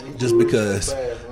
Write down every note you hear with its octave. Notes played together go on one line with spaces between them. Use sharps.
F4